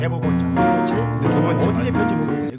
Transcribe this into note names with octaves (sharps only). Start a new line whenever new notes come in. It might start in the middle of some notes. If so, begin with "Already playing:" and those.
Already playing: B2
F2
D#3 F#3 A#3 F4
D2 A#2
D3 F3 B3 D#4
F2
D#3 A#3 F4
D3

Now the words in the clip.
대법원장은 도대체 근데 두 번째 어디 아니, 대표인지 모르겠어요.